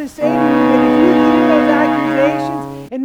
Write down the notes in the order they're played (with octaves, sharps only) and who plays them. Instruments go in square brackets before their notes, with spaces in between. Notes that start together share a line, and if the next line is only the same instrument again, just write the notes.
[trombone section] C#3 [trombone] B3 [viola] D#4